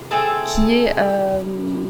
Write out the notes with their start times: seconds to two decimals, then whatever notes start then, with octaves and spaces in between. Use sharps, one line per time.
0.11 A3 C4 G#4 A4